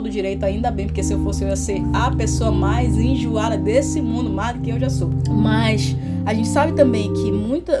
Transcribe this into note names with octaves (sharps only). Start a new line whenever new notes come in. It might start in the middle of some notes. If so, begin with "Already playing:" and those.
Already playing: C4
D#2 D#3
C4 D#4
C4
D2 C3 D#3 A#3 D4
C4 D#4
D4 F4
C4 D#4
F2 D#3
F2 C3 D#3 C4
A#3 D4
C4
G2 F3 C4
A#3 D4
D#4 G4
D#4 G4